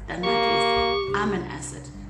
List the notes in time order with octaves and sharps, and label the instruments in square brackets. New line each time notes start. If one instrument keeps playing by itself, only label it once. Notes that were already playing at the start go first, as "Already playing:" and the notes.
[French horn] A#3 [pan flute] G4 [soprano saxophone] C#6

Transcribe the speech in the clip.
done my best. I'm an asset.